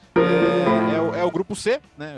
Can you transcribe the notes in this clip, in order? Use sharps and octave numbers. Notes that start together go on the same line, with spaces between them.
F3 A#4
F3
A2